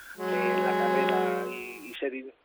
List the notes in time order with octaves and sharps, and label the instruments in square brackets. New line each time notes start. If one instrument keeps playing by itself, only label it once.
[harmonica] F#3 G#3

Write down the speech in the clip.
eh, la carrera y, y ser